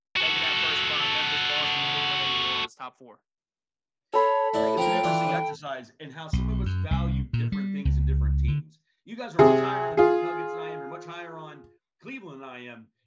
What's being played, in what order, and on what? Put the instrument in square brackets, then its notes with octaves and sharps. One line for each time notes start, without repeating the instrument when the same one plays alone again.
[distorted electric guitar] F#4 A4
[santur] A4 B5 C6 [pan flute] C#5
[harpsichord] A2 E4 [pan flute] D5
[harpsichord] F3 A#4 [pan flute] G5
[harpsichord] E3 D4 F4
[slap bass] B1
F#2
C2
A#2
G3
C#2
D3
[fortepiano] C3 G#4
F4 G#4